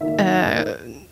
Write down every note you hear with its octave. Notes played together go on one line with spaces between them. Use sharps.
D#3 A#3 D#4 E5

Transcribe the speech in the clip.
uh,